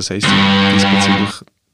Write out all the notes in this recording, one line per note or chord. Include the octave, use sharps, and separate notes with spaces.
D2 G2